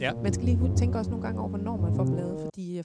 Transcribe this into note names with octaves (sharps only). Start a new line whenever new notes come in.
A#2
F#2
F2
F2
G#2
F#2
F#2
F#2
G#2
C3
D#3